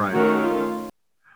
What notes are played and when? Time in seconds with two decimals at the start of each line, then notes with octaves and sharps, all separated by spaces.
0.12 D#3 A3 C#4 F#4 A#4
0.42 F4